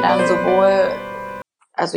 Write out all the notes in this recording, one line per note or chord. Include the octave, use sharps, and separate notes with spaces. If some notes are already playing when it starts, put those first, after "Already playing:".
Already playing: B2 G3 B4
D5
C5
D5